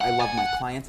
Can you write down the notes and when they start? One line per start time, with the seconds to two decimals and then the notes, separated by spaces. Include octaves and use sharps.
0.01 F#5
0.20 G#5
0.37 F#5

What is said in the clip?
I love my clients.